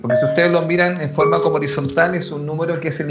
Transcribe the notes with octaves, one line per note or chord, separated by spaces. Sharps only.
D#5
G#4